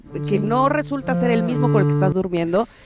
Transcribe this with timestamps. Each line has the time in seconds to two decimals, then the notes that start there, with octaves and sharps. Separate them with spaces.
0.09 D3
1.05 F3
1.52 D3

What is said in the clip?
que Sí. no resulta ser el mismo con el que estás durmiendo,